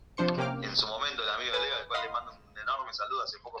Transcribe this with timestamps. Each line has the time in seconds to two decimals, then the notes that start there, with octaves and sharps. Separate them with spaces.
0.17 C3 F3 D4 C5 C#7
0.37 C3 A#3 C#4 G5 D6 F6
1.53 B4 G#5
1.94 D#5 F5 F#5 B5 C6 D#6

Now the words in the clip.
en su momento el amigo Leo, al cual le mando un enorme saludo, hace poco